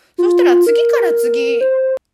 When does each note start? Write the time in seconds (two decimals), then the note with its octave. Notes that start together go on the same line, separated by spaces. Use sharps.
0.18 F4
0.67 A#4
1.61 C5